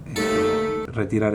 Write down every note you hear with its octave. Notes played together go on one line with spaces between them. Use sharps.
D#2 A3 D#4 A4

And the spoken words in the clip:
este, retirar